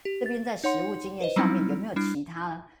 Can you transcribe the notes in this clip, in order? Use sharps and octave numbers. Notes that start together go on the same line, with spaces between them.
G4
A6
D#4 C#5 F#5 C6 C#7
B4 C5 D#5
F#3 G3 C4 C#4 D#4 E4
G3 D4 E4